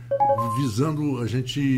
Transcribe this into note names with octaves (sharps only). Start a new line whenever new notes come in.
C#5
G#5
C#5
C6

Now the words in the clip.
visando a gente